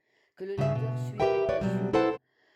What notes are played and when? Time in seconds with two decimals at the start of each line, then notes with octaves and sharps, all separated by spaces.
0.58 G2 C#3 C#4 G4 E5
0.75 B2
1.20 G4 A#4 B4 E5 G5
1.49 B4 C#5 D5
1.61 B2 F#3 G3
1.93 E4 A4 B4 C5 F#5 A5